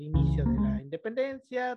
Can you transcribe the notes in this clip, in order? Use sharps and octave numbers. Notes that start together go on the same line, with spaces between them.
C#2 C#3 E3
A#3
G#3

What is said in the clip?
inicio de la independencia,